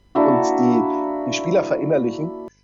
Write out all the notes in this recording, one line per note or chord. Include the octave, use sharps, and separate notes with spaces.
A#3 D4 E4 F#4